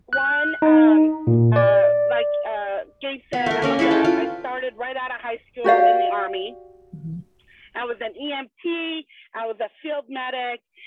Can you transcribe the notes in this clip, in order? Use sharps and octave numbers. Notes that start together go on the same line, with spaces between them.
F#6
D#4
A#2
D5
B3
A3 A#4
A#3 C#4 A#4 F5
E4 G#4 A4 B4
G5 A5
F4
F#4 G4 D5 F5